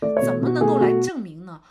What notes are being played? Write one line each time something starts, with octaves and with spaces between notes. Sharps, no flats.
A3 D5
C#5
B2
B2 F#4
A3 G#4
B2 F#4